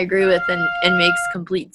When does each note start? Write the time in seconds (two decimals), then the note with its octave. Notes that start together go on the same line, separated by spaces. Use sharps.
0.21 F5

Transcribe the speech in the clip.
agree with and and makes complete